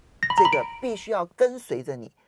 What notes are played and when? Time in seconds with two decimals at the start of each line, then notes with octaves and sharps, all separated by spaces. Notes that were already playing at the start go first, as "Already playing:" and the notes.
0.23 A#6
0.30 B5
0.38 A#5
0.45 B5
0.53 D7